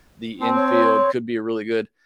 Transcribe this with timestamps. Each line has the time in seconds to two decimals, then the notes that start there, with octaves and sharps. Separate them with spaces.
0.41 C4 A5
0.55 C#5